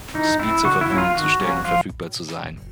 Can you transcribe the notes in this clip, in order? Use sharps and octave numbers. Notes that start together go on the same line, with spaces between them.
E3 D#4
A3 C4 E4
D3 F#4
E4
F#3 A#3 C#4
F4
D#3 F#4
G3 A#3 C#4
F3 F4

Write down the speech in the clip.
Speed zur Verfügung zu stellen und verfügbar zu sein.